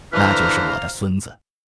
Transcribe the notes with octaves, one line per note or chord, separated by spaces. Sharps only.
D3 E3 B4 C5 D5 F5 A#5 F6